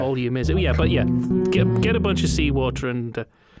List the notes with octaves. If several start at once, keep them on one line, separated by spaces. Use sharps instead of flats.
D#2
B2 F3
F#3
A#2 F3 F#3
E2
C2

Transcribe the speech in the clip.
volume, is it? Yeah, but yeah, get get a bunch of seawater, and uh,